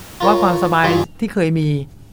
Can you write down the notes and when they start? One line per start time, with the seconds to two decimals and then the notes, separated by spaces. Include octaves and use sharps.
0.21 F4 A#4 C#5
0.83 G2 E3 D4 F4